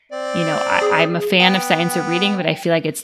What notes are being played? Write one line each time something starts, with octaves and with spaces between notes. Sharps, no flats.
C4 D5
G#4
B3 G5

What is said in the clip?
you know, I, I'm a fan of science of reading, but I feel like it's